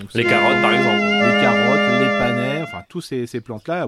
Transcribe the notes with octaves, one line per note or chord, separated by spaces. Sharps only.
G#3 F4 F5
D5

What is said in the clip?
les carottes, par exemple. Les carottes, les panais, enfin, tous ces, plantes-là.